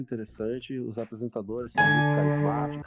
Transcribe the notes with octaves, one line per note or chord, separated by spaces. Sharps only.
D3 G#5